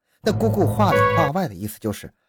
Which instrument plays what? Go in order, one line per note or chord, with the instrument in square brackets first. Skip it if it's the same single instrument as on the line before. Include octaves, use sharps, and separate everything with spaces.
[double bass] G#1 A2
[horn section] B4 C#5